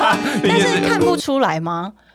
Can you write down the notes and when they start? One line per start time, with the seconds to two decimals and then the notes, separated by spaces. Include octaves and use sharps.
0.13 D4 F#4 G#4
0.45 F3
0.61 G4 A4
0.76 D4
1.01 A#4